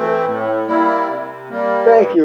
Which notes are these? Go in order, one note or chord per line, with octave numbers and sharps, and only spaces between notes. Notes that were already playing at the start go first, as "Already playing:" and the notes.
Already playing: E3 A3 C4
A2
G3 A#3 E4
C3
G3 A#3
G2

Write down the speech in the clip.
it. Thank you,